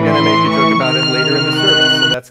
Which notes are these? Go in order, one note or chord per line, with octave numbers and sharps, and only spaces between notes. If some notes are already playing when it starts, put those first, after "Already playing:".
Already playing: A2 E3
C6
C#6
C3 D#3 F6
F#6